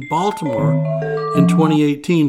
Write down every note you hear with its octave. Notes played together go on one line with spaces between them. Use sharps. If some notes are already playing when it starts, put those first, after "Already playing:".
C7
A5
C#5
D#3
E5
A4
D6
F3
G#5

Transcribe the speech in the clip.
Baltimore in 2018